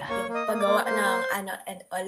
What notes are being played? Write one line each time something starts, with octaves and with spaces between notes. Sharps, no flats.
A#3 C#5 C#6
A#3
D#5 D#6
A#3
D#6
D5 D6
A#3
A#3 C5 C6
A#3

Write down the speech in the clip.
Like, yung paggawa ng ano and all.